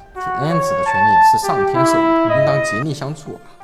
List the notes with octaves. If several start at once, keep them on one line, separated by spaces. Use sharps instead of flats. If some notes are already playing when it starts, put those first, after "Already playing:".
F#4
C#5
A5
G4
E4
D#5